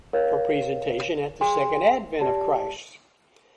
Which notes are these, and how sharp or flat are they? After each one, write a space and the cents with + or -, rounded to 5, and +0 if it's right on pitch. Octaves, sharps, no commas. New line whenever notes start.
A#4 +25 C#5 +0 F5 +0
G#4 +0 G#5 -45 C6 +0
G4 +0 D5 -30 A5 +0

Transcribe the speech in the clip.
for presentation at the second advent of Christ.